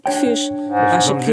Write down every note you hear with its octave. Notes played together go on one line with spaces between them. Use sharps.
D4 C#5 G5
G#2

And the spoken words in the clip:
que fez. Pois, Acha que